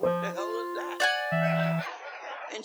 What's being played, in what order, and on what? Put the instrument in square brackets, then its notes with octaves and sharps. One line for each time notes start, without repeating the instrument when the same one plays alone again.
[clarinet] F3 [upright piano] C5
[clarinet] F4
[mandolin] D5 F#5 G#5
[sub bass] E3 [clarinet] E5